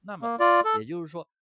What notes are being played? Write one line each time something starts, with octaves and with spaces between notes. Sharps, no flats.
A#3
F4 D5
A4